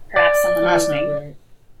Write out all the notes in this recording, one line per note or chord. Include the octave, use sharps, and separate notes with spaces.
D5